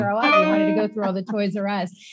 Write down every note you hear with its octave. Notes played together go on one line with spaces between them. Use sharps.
D4
D#5
D#4